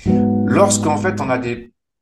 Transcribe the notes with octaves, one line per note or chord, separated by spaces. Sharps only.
G#2 F#3 B3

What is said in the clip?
Lorsqu'en fait, on a des